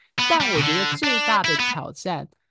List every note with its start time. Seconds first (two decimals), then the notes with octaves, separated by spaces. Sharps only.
0.19 B3
0.40 G3
0.55 B2
0.61 D3
1.04 D4
1.45 E4
1.59 B3